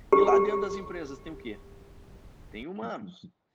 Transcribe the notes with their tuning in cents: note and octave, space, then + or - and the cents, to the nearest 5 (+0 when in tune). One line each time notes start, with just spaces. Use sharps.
G4 +20